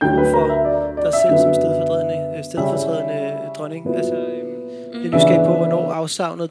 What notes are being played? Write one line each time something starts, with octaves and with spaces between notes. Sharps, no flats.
D2 D3 F#3 G5 G6
B4 B5
A#4 A#5
E5
D5
D5
E5
F#2 D3 F#3 B3 E5
C#3 G3 C#4 E4 E5
A#2 F#3 B3 E4
C#3 E3 B3 D4 E5